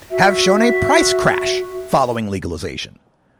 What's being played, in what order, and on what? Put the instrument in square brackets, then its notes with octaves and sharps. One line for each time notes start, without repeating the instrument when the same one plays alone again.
[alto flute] F#4 [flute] E5